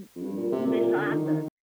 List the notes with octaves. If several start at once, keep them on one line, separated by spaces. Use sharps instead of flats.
F2
G2
A#2
C3
A#2
A#2
D3
D#3
D#3